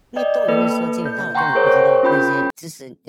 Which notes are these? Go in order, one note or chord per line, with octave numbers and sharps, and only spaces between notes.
D5 D#5 G5
A#3 A4 B4
G6
F#5 G5 A#5 C6 C#6 G6
G#4 A#4 C5 C#5
C#4 F4 G5 B5 G6